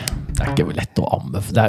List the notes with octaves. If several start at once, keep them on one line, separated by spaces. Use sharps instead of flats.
D3
D3
B2
C#3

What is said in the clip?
Det er ikke lett å anbefale.